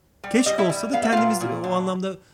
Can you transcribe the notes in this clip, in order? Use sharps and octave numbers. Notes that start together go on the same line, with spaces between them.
G3
G3 D#5
E4 E5
G3
B3 F5
E5
A#2 F4 F5
A#2
D3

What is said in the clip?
Keşke olsa da kendimiz o anlamda